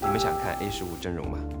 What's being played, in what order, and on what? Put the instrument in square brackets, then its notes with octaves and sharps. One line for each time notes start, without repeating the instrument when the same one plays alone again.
[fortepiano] G4 G#5 E6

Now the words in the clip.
你们想看 A 十五真容吗？